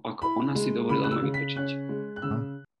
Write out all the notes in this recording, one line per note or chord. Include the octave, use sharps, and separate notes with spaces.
E4 B5
G#3
C#3 B5
F#6
E6
C#3
B6
C#4 F#6
G#3
F#6
C#3 E6